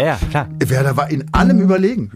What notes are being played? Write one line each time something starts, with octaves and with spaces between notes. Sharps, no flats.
D#3
F#3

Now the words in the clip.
Ja, ja, klar. Werder war in allem überlegen.